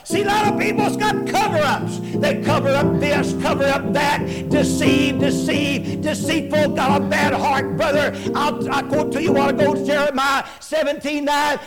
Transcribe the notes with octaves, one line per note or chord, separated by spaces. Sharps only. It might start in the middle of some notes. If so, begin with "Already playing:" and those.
C3 G3 A#3 E4
C3 G3 A#3 E4
C3 G3 A#3 E4
C3 G3 A#3 E4
A#2 F3 G#3
A#2 F3 G#3
A#2 F3 G#3
A#2 F3 G#3
F2 E3 G3
F2 E3 G3
F2 E3 G3
F2 E3 G3
F2 C3 E3 G3 C4
F2 C3 E3 G3 C4
F2 C3 E3 G3 C4
F2 C3 E3 G3 C4
G2 E3 G3 C#4
G2 E3 G3 C#4
G2 E3 G3 C#4
G2 E3 G3 C#4
G2 G3 C#4 G4
G2 G3 C#4 G4
G2 G3 C#4 G4
G2 G3 C#4 G4
C3 G3 A#3 E4 A#4
C3 G3 A#3 E4 A#4
C3 G3 A#3 E4 A#4
C3 G3 A#3 E4 A#4
C3 G3 C#4